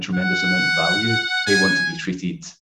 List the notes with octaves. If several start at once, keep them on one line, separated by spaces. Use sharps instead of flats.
F#5
G#5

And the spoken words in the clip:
tremendous amount of value they want to be treated